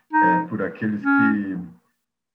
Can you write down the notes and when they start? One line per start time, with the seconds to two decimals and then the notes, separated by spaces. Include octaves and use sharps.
0.13 D#4
1.03 C#4